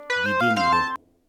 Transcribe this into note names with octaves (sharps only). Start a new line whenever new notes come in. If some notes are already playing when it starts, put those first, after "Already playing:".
Already playing: D4 D5
B4
C5
F5
B4
C4 C5 F5
A5